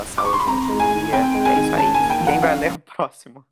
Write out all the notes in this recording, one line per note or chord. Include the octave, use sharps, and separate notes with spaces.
D6
C#6
C6
B5
C4 A#5
G#3
G#5
D#3
C4 G5
G#3
G#5
D#3
C#4 A5
G#5
A#3
G5
F3
F#5
C#4 F5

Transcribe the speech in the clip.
A saúde em dia. E é isso aí. Quem vai ler o próximo?